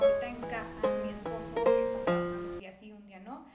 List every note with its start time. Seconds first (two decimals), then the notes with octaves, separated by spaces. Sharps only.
0.01 G#3 C#5
0.43 E3
0.83 G#3 C5
1.26 E3
1.56 A#4
1.66 A#3 C5
2.07 F3